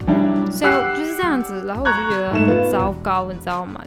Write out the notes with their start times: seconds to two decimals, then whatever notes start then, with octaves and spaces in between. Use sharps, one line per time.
0.07 F#3 G3 D4 E4
0.63 G4 F#5 E6 F#6 C7
1.85 A#5 C#6 F#6 G#6
2.31 G#2 A3 E7
2.48 B3 F4